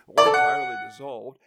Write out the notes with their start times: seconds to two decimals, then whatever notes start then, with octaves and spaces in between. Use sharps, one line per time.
0.18 D5
0.26 A4
0.34 F#5